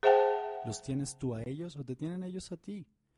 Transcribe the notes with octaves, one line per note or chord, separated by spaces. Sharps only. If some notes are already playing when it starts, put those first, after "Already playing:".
G#4 C5 E5 F#5 G5 A5